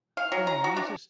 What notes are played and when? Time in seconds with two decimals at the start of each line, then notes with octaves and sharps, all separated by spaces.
0.17 F5
0.32 F#3
0.47 A#5
0.64 F#4
0.77 D4